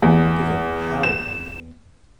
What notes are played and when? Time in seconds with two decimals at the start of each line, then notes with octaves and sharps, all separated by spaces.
0.02 E2
1.03 E7